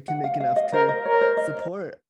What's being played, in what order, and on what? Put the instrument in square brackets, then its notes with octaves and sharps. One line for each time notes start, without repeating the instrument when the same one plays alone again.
[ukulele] F#5
F5
F5
D#5
[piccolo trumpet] A#4 [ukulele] C5
[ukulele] D#5
[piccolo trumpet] A#4 [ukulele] C#5
[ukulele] C5
D#5